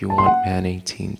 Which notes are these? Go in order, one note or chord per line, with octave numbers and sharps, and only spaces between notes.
A5
C6
F#5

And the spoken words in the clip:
you want Man 18